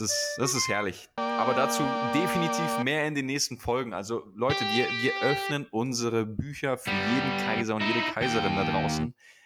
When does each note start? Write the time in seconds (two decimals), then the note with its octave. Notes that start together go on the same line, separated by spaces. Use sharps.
0.10 D5
0.41 F#4
0.56 C6
1.18 A#3 D5 G5
4.50 G4
6.87 G3 B3
7.81 D#4 E4
8.21 D#2 G5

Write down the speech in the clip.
ist, das ist herrlich. Aber dazu definitiv mehr in den nächsten Folgen. Also Leute, wir, wir öffnen unsere Bücher für jeden Kaiser und jede Kaiserin da draußen,